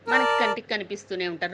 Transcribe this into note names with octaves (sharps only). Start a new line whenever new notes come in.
A#4 D5 A5